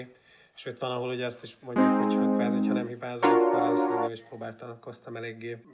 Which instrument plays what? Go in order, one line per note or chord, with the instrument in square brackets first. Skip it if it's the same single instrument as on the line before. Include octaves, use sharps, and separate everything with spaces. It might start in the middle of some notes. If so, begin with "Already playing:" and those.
[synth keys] G#3 C4 D#4
[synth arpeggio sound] D4 F4 F#4 A#4 C#5